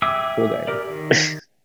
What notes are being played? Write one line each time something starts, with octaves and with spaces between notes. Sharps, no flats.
G#4 E5 G5 D6 E6
G4 A#4 D5
D#3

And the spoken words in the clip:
हो जाएगा।